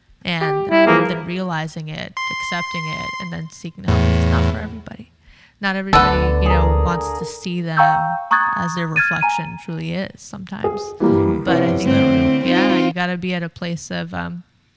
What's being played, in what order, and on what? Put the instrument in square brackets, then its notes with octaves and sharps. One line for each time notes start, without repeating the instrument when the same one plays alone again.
[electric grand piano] G4
[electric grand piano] G3 [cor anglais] E4
[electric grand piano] E3 F3 G#4 [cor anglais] A#3
[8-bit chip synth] C6
E2 A2
[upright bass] D2 [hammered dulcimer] D3 [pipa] B3 A4
[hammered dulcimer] G#4 A#4
[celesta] F5 G5 A#5 C#6 E6 G6
A#5 C#6 D#6 F#6 G#6 A6
F6 G#6 A6 D#7
G#5 A#5 D#7
[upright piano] G#4
E3 G3 A#3
[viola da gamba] C3 F3 [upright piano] B3 C#4 E4
[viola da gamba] D3 A3 C4
C4 D#4 F4